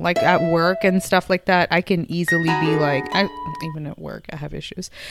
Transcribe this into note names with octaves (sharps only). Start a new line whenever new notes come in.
E5
A#6
D#4 F#4 G#5 A#5 B5
D4 G#4 A4
B5